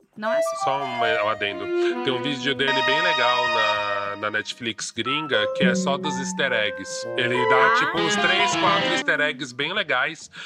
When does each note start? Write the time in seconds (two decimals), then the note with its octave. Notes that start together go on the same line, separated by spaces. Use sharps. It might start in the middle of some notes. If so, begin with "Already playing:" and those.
0.24 E5
0.46 D6
0.60 G5
0.79 F5
1.01 D#5
1.51 F4
1.92 B3
2.68 D#5 A#5
5.06 E6
5.33 C5
5.62 F#3
6.05 A5
6.50 C5
7.04 A#2
7.35 A4 B5
7.97 G#3
8.18 F4
8.40 B4
8.53 E3
8.67 G3
8.81 C4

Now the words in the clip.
não é assim. Só um adendo. Tem um vídeo dele bem legal na, na Netflix gringa, que é só dos easter eggs. Ele dá Ah! tipo uns três, quatro easter eggs bem legais.